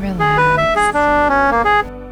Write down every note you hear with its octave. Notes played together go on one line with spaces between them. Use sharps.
G#4
B4
E5
G#4
D4
C#4
A#3
G#4